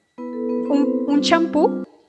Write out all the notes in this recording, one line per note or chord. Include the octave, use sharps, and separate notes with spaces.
B3 E4 B4
A4
B3 B4
B3 C4 E4 C5
G3 D4 F4
G3 D4 F4